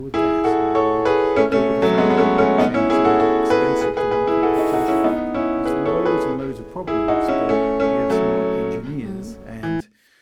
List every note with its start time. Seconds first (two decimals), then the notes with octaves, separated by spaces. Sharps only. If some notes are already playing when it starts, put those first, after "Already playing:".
0.14 E4 G#4
0.44 F#4 A4
0.75 A4 C#5
1.05 G#4 B4
1.36 A3 C#4
1.52 A3 C#4
1.82 F#3 A3
1.98 G#3 B3
2.10 B3
2.17 A3 C#4
2.38 A3 C#4
2.58 B3 D#4
2.74 C#4 E4
2.90 E4 G#4
3.05 F#4 A4
3.20 F#4 A4
3.50 G#4 B4
3.81 G#4 B4
3.97 G#4 B4
4.11 G#4 B4
4.27 E4 G#4
4.42 F#4 A4
4.58 D#4 F#4
4.73 D#4 F#4
4.88 C#4 E4
5.04 B3 D#4
5.34 C#4 E4
5.65 G#4 B4
5.85 A4 C#5
6.05 G#4 B4
6.87 E4 G#4
7.08 D#4 F#4
7.28 C#4 E4
7.49 A3 C#4
7.80 A3 C#4
8.10 F#3 A3
9.63 E3